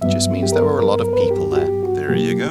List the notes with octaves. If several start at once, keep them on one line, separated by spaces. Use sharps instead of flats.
G2 F#3 B3 E5
G4
A#4
A#4
A#4
B4
A#4
G4
F#4
G4
F#4
B2 F#3 A#3 G4